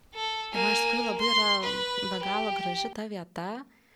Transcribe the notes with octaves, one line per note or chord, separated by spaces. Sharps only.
A4
A#3 G#5
C6
B4
G4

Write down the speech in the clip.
Ir man iš tikrųjų labai yra be galo graži ta vieta,